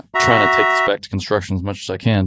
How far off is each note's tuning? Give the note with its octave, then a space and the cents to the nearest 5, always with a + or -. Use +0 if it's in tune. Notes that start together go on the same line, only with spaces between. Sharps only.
F#4 +0 E5 +0 A#5 +15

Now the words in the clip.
I'm trying to take this back to construction as much as I can.